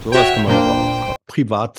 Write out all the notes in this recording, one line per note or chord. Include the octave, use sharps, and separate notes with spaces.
F#4 C#5 E5 G5
A#2 A#3 D4 C5 G5